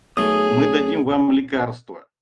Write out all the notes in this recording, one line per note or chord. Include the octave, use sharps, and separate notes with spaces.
B1 A3 G#4 D#6